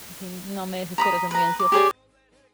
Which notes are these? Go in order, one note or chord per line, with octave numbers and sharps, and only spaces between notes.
A#5 B5 D#6
B4 A#5
D6
G4 G#4 C#5 D5